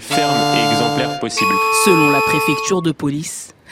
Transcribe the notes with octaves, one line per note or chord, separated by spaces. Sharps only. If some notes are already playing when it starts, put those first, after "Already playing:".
D3 F5
A4 C#6 D#7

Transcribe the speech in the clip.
ferme et exemplaire possible. Selon la préfecture de police,